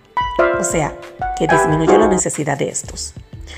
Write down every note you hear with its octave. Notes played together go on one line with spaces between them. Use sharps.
B5
F4 C5 D5 E5 F5
F#5
G4 B4 E5 G5 G#5
D#4 F4 F#4 G#4 C5